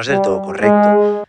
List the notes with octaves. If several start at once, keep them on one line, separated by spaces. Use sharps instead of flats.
G3
G#3